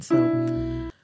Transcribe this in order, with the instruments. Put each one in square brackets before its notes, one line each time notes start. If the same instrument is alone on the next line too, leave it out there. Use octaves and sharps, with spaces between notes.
[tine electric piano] D4 [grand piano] E4
[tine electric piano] B2
B1